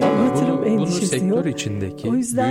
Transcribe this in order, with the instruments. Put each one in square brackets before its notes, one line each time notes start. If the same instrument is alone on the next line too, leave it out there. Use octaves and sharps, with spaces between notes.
[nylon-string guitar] D3 F#3 B3 C#4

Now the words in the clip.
Vallahi yatırım bunu, endişesi bunu sektör yok. içindeki o yüzden,